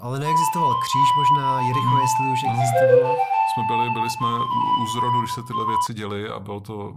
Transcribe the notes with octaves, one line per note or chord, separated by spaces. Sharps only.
B5
A5
B5
C6
B5
A5
C6
B5
A5
G5
F5
C5
B4
A5
G5
A5
C6
C6
B5
A5
B5
C6
B5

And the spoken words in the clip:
Ale neexistoval kříž možná, Jericho, hmm. jestli už existovala. Jsme byli, byli jsme u, u zrodu, když se tyhle věci děly a bylo to,